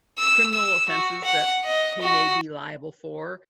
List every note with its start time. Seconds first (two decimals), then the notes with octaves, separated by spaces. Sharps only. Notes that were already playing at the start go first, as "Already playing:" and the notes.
0.19 E6
0.54 E6
0.90 F#4
1.25 F#5
1.64 D#5
2.02 F#4